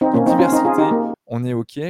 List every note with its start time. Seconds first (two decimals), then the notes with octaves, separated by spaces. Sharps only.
0.01 C4 D#4
0.14 A#3 C#4
0.26 C4 D#4
0.39 C#4 F4
0.52 C4 D#4
0.65 F4 G#4
0.78 D#4 G4
0.91 A#3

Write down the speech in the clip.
Donc diversité, on est ok.